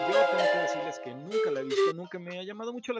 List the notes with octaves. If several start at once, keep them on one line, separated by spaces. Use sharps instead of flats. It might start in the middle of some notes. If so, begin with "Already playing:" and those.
Already playing: E4 G#4 C5 F5
C#5
D#5
D5
A4
G#4
G4